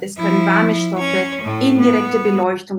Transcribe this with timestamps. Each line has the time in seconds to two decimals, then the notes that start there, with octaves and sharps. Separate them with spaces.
0.18 F3 E4
0.98 C#4 C#5
1.42 A2 A3
1.79 B3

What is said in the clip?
Das können warme Stoffe, indirekte Beleuchtung.